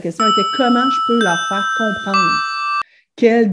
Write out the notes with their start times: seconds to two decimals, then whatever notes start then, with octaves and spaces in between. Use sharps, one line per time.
0.20 E6
1.21 G6
2.14 D6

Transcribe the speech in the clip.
question était comment je peux leur faire comprendre qu'elles